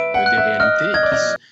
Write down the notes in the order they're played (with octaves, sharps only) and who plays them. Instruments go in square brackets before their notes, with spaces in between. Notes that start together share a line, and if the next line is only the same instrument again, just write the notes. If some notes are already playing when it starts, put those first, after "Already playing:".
Already playing: [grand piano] B4 E5 [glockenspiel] D7
[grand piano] F#5
[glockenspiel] F#6
[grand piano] E5
[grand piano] D#5 [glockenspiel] F6
[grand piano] D#5 [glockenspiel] G#6
[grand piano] D5
D#5